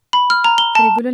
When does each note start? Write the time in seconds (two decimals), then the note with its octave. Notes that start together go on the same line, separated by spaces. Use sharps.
0.13 B5
0.30 F6
0.44 A#5
0.58 G7
0.75 A5